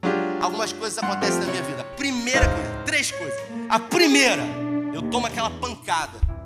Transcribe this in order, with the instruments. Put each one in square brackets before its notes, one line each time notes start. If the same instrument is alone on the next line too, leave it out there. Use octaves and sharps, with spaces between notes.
[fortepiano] F#3 G#3 D4 F4 G4
G2 F#5 C6
F3 A3 C4 F4 G4
C3 C#5
C#2 D#4 C5 F5
[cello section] C#5
A#3
G#4
D4
D#2
E2